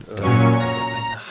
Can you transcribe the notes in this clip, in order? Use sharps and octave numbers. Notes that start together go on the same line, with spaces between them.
A#2 F#3 C#4 C#6
A#5